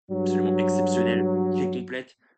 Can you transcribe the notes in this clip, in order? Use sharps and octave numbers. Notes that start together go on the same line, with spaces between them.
G2 F#3